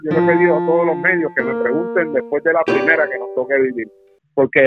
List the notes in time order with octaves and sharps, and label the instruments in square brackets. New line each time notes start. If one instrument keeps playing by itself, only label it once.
[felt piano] F3
A#3
[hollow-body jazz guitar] G4 B4 C#5 D5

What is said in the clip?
yo le he pedido a todos los medios que me pregunten después de la primera que nos toque vivir, porque